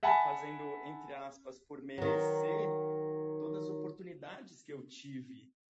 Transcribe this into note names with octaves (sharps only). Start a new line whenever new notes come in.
E5 F#5 G#5 A5 B5
D#3 F#3